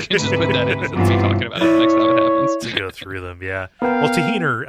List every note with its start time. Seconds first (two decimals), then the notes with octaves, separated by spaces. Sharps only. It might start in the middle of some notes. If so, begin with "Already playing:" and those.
0.16 D2 G#2 C3 B4
0.93 G2 C3 E3 F#3 B3 F4
1.61 E4 C#5 D5 E5
3.82 B3 A#4 F5 G5